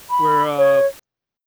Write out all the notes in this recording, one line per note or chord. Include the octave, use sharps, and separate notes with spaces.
B5
C#5